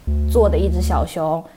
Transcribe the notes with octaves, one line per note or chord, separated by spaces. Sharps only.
D2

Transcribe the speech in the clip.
做的一只小熊。